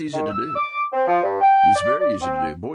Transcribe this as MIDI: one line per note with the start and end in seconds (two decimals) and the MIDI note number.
0.14 0.26 51
0.30 0.55 88
0.56 0.81 86
0.93 1.04 60
1.07 1.22 53
1.23 1.37 43
1.41 1.75 79
1.76 1.93 74
2.00 2.15 74
2.21 2.44 60